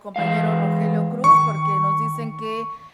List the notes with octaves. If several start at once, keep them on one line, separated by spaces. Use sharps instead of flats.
E3 G#3 F5
D#3 C#6